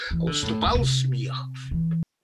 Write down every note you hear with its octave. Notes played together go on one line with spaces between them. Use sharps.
E3
D3
A2
A2
C3
E3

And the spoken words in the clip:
выступал Смехов.